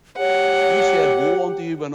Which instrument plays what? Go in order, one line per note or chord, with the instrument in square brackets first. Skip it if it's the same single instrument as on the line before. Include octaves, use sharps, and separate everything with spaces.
[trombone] G4 [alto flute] C#5 [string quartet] F#5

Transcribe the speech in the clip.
You said, Woe unto you when